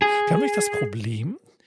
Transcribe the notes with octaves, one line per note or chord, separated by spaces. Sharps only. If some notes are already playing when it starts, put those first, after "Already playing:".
G#4